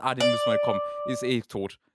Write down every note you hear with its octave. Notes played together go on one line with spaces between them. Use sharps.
D5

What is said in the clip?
ah, den müssen wir kommen, ist eh tot.